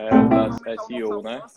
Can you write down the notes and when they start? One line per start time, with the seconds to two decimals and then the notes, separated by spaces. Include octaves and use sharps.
0.11 C2 A3 C4
0.16 A#2
0.31 C4 E4